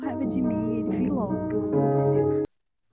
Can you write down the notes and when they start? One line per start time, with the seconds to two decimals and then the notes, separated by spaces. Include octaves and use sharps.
0.02 D#4
0.23 B1
0.44 D#4
0.66 G#3
0.87 B1
1.08 B1
1.30 D#4
1.52 G#3
1.73 C#3
1.95 D#4
2.15 G#4